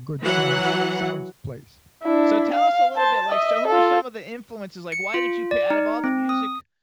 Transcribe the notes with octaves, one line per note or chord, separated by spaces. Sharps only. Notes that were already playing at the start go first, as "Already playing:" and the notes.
E3 F#3 F#5
D4 E4
F5
C5 A5
D#5 E5
F4 A4
C#7
F4
D5
D#4
C4
D#6